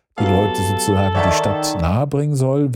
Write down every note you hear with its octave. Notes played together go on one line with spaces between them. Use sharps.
F#3 B3 G4 A4 F5
D#3 C#5 D5 E5 F#5 A5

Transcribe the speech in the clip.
die Leute sozusagen die Stadt nahebringen soll.